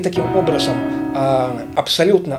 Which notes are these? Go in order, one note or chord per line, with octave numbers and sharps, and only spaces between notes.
C#2 B2 A#3 D#4 F#4
E4
D#4
C#4
D#4
D#4